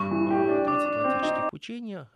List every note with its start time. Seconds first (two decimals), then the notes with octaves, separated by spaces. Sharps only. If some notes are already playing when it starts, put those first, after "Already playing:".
Already playing: G2 C#6
0.11 E3
0.30 G4
0.49 D4
0.67 D4 D6
0.85 D4
1.04 C4
1.23 D#4